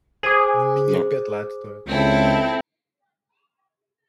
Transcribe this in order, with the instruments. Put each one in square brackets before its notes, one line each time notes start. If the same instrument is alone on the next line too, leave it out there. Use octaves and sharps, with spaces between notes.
[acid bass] G#4 [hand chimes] C5 D6
[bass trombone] C#2 [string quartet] C4 E4 A4